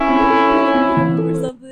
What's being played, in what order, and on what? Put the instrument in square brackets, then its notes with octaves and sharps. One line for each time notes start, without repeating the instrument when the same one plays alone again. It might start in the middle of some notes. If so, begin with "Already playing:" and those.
Already playing: [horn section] C#4 E4
[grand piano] C4
A4
D#4
C4
E3
A4